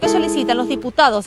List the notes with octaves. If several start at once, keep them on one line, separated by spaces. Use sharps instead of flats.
G#3 E4 A4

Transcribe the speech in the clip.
que solicitan los diputados